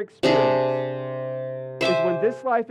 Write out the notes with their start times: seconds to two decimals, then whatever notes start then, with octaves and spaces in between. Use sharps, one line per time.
0.23 C3 D4 G#4
1.81 C5 E5 G#5 D6